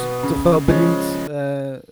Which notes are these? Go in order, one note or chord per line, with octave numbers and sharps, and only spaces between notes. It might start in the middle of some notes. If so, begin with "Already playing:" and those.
Already playing: B2 B3
C#3
F3 G#3 C#4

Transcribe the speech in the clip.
toch wel benieuwd eh,